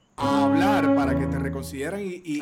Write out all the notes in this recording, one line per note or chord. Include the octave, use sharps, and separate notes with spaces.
G#2 C#4
E2 C#3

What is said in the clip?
a hablar para que te reconsideran y...